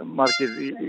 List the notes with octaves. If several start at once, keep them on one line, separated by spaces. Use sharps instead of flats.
F5